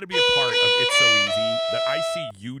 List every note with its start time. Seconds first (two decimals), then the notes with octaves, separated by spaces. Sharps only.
0.13 B4
0.51 B4
0.91 D5
1.30 E5